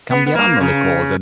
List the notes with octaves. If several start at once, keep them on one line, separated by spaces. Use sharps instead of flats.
B3
B3
A#3
C#3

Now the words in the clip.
cambieranno le cose, ad